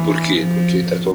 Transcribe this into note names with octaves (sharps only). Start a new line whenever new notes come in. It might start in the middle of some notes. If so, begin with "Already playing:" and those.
Already playing: E3
F3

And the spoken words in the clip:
por qué? Porque trató